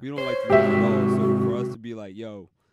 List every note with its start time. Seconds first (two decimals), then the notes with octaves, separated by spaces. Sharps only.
0.18 C5 C#5
0.50 G#2 C3 G#3 F#4 G4 E5